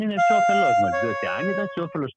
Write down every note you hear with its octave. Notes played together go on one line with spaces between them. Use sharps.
F5
C#5